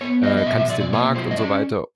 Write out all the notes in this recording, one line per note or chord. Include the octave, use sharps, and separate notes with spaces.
B3 C#5
F#3 D#5
D#5
B2 E5
E5
B2 D5
D5
A#3 C#5
F#3 C5
D#5
C#4 D5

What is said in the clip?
Äh, kanntest den Markt und so weiter.